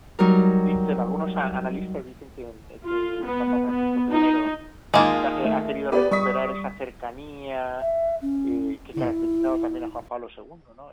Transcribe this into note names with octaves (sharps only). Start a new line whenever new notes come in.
F#3 G3 D#4 A#4
F4
B3
B3
D#4
D#2 D#3 G#3 A#3 F4 D#6
A3
B3 G4 B4 D5
G3 C#6 D#6 B6
E5
C#4
E4